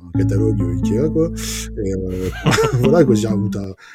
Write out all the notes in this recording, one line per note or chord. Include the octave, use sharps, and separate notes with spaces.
A1 A2 C#4
C#4
C4
A3
A3
G#3
G3